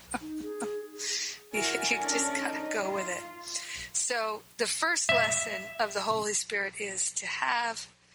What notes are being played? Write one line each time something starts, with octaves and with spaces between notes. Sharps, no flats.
D#4
G#4
E4 F#4 A#4 D5 G#5
C#4 D4 A4 A#4 C#5 D5
D#4
F4
E5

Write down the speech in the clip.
you, you just gotta go with it. So the first lesson of the Holy Spirit is to have,